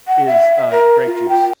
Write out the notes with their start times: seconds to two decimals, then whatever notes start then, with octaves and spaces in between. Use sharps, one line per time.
0.07 F#5
0.27 E5
0.71 A#4
1.07 F4
1.29 G5